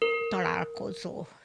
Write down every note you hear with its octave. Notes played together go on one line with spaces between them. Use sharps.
A#4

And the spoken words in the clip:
találkozó.